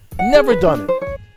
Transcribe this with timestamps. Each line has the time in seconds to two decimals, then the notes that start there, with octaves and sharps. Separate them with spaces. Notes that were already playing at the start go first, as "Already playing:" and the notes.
0.19 F#5
0.34 G#4
0.51 B4
0.67 D4
0.88 C5
1.01 C#5